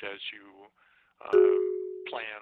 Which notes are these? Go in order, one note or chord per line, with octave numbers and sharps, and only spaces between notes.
F#4 G#4